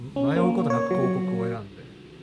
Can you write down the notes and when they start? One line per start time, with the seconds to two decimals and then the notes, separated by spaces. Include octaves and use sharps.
0.16 C#4
0.36 A#3
0.70 C#5
0.91 F#3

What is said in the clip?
迷うことなく広告を選んで。